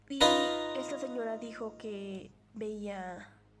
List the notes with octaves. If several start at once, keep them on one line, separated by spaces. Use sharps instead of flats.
D#4 F4 A#4 B4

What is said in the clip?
Y esta señora dijo que veía